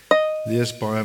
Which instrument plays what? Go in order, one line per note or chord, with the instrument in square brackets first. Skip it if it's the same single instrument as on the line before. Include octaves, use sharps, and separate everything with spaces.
[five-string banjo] D#5